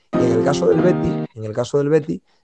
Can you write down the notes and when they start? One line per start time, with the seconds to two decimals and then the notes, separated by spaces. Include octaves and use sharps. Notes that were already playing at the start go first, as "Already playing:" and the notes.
0.13 C3 F3 C4 D#4 D#5
0.30 A4
0.46 G4
0.72 G4
0.78 C3 D#3 A#3 D#4